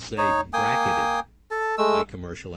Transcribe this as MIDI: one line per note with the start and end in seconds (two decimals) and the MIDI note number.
0.18 0.41 63
0.18 0.41 73
0.53 1.20 58
0.53 1.20 79
0.53 1.20 80
0.53 1.20 87
1.51 1.75 69
1.51 1.75 81
1.78 2.01 56
1.78 2.01 57
1.78 2.01 88